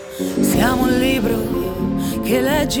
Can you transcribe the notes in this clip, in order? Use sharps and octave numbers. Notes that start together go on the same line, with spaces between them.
F#2
G1
C#2
A#1
C#2
F2
F#3
D#1
A2
C3
G#1